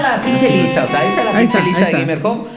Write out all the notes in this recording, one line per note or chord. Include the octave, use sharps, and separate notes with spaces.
C4
F#4
B5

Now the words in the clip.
la pinche lista, o sea, ahí está la pinche lista de. Gamer Home.